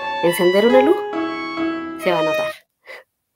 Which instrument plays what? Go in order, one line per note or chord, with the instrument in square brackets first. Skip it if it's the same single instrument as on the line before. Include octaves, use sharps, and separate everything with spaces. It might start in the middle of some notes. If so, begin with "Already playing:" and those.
Already playing: [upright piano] C#5 [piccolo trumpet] A5
[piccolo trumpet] B5
[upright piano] G#4
[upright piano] E4 [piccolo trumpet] C#6
[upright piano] E4
[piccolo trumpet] D#5